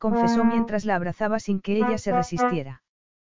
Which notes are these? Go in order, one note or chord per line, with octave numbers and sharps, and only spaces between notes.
A#3
B3
B3
B3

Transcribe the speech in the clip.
confesó mientras la abrazaba sin que ella se resistiera.